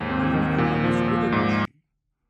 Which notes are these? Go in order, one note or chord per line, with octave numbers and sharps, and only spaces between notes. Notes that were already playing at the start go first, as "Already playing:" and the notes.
Already playing: D#2 G#2
C4
D#3
A#2
F3
A#2
G#2